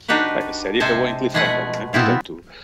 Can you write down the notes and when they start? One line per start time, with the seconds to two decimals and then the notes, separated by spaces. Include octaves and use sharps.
0.08 D4 D#4 F#4 G4 B4
0.80 C3 G#3 A4 C5 G#5 A5
1.34 B2 G#3 A3 G#4 B4 F#5
1.93 B3 C4 E4 F4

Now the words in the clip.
Bem, a série acabou em cliffhanger, não é? Uhum. Portanto,